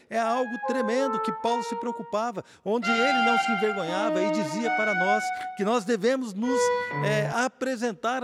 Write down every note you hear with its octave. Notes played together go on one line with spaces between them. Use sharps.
G#5
C5
A4
A#4
F5 G5
D#4
F#5
B4
D3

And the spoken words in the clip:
é algo tremendo que Paulo se preocupava, onde ele não se envergonhava e dizia para nós que nós devemos nos é, apresentar